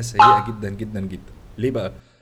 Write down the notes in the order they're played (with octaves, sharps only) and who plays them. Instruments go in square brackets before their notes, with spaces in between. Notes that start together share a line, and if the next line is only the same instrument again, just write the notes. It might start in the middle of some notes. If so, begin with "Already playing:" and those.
[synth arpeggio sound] G#5 C6 D#6 E6